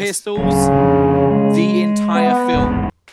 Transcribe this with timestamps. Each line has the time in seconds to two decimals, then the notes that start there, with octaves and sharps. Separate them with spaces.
0.37 D1 C#3 F#3
0.72 F2 A#2 D3
1.30 G#3
2.15 B3
2.54 D#1 A1 G#2